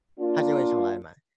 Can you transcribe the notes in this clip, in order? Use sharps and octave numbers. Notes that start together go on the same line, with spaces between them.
A#3 D4 F4